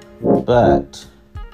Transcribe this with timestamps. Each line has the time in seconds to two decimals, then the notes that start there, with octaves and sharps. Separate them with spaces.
0.22 C2 A#2 F3 G#3 C#4
0.60 C#2 C#3 F3